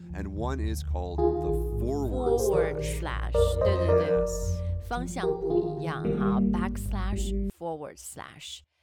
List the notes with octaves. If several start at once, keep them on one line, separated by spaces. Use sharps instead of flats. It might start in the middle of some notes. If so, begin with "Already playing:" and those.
Already playing: F3
D2
D2
D2
D2
D#3 F4 G#4
A#1
G#2
A#1
A#1 G4 A#4
G#4 C5
D#3 A#4 D5
A#1
A#1
F2 A#4 D5
F2 C5 D#5
F3 A#4 D5
G1
F2
G1
F3
G1 G4 A#4
D#3 F4 G#4
D#3
G#1 G3 A#3
G#1
G2
G#1
G#1 G3